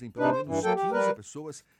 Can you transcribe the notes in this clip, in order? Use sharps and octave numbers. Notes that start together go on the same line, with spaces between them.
C3 D4 D#4 B4
C5
G2 E3
F#3 A#3 A4 G5
G4
G3 A#4 B4